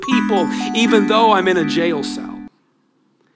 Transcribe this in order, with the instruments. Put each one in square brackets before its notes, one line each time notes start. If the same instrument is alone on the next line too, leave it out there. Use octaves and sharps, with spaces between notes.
[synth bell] C#6
G#3 B3 D4 B5
A5
F#5
G#3 B3 D4
G#3 B3 D4